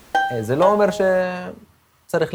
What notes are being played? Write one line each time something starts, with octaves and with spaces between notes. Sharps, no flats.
G5
G#3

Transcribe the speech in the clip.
אה, זה לא אומר שצריך